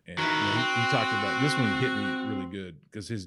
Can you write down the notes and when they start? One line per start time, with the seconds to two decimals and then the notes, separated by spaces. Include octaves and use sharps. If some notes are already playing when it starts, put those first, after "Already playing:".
0.18 D#3 E4 F#4
0.56 C4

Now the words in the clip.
And you know, he he talked about this one hit me really good because his